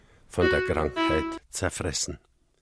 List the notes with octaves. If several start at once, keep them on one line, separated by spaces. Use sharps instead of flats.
F#4
E4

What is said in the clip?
von der Krankheit zerfressen.